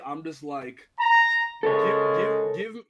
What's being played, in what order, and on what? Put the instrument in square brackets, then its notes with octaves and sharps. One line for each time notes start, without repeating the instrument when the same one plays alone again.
[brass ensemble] A#5
[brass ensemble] C#3 G#3 [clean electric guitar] A4 A#4 C#5